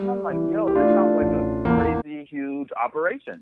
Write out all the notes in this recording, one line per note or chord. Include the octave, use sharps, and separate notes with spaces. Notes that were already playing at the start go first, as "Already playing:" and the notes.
Already playing: G3
E3
G4
A3 D4 F4
A1
E2 A#3